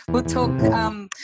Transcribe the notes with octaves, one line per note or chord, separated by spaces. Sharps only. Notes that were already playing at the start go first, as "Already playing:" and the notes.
E2
E2
C3
E2 A2
E2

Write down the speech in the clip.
We'll talk. Um,